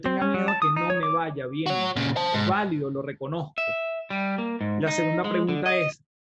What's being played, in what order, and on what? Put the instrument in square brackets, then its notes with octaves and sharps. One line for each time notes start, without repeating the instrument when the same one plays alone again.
[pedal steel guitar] C4
C#4
F#3
A5
D#6
D#4
C#5
D6
[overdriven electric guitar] F#4 C#5
A#2 C#3
C5 A5
G#2
[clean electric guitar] E5
G3
A#3
G#2
D#4
G#3
D3
D#5